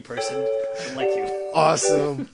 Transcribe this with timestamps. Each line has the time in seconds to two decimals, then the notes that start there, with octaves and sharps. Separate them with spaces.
0.17 A4 C#5 G5
1.00 G4 D5 F#5
1.82 G4 B4 D5 G5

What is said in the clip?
person. I don't like you." Awesome.